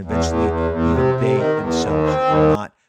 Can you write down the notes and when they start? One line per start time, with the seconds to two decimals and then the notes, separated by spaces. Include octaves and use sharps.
0.05 E2
0.26 E2
0.49 E2
0.71 E2
0.93 C3
1.14 C3
1.37 D#3
1.60 E2
1.81 D#2
2.04 C4
2.25 D#2